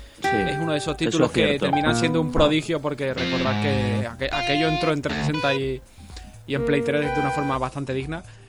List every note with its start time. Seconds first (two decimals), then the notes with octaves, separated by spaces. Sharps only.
0.24 G4
1.73 G5
1.86 A#2
2.02 B3
2.36 C#2
3.18 F3 C4
3.45 G#2
4.33 F4
5.09 D2
5.34 B4
6.55 A#3
7.02 B4 G5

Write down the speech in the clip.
Sí, es uno de esos eso títulos es que terminan siendo un prodigio porque recordad que aqu- aquello entró en 360 y, y en Play 3 de una forma bastante digna.